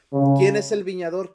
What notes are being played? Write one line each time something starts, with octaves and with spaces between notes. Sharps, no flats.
C#3